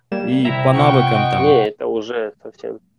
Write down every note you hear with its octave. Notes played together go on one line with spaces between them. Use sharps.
G3 A#3 G#6 E7
C3 E4 E5 G5 A#5
B3 C4 F4 F#5 G5 C#6
D#5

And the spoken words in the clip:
И по навыкам там... Не, это уже совсем